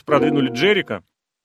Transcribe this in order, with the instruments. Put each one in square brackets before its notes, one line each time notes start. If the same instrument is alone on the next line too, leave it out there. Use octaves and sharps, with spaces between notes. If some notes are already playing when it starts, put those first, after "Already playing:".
[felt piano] F#4
B3
E4
A#4
F5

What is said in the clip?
продвинули Джерика.